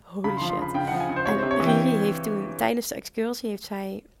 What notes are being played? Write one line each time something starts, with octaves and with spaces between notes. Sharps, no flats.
C#3 B5
C6
F3
C6
C#3 B5
C#3 G5
F3 F#5
G#5
C#3
C5
C3 C#5
C3 C5
C#5
E3
G5